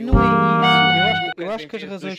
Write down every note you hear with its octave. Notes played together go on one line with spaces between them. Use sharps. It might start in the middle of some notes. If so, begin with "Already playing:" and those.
G2 E3 A#3
F#5